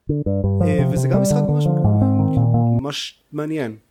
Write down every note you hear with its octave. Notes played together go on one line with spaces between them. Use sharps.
D3
G2
G2
F3
C3
C3
G3
D3
D3
F3
G#2
C4
D#3
A#2
A#2